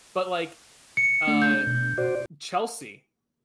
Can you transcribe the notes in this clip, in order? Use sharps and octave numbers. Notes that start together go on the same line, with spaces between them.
C#7
A3 D4
G6
B2
F#4 C5 D5